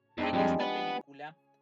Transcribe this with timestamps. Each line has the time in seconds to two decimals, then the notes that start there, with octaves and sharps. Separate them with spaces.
0.18 E2 C4 D4 D#4
0.33 F2 F3 G3 G#3
0.60 B3